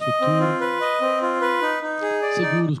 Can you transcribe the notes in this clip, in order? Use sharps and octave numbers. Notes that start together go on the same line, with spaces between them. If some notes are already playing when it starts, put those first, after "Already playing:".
D#5
C4
F4
B4
D#5
C4
F4
B4
D#4
D#4
G#4
D5
D#4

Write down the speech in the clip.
futuro, seguros